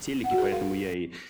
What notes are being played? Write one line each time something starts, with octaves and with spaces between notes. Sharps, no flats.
F#5
F#4
G#4
A#4
F5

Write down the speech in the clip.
телеке, поэтому я и